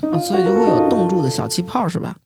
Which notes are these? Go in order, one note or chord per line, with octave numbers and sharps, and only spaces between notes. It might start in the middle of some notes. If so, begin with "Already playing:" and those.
D#4
F4
F#4
A#4
A4
D#4
F4
D#4
A4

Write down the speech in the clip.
啊，所以就会有冻住的小气泡是吧？